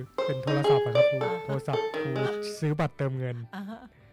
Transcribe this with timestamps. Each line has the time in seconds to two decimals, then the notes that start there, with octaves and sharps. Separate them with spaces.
0.18 C5
0.47 D#4
0.64 G#4
0.95 D5
1.21 A4
1.73 A4
1.94 D#3
2.16 G#3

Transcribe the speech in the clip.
เป็นโทรศัพท์อะครับครูอ่าฮะโทรศัพท์ครูซื้อบัตรเติมเงินอ่าฮะ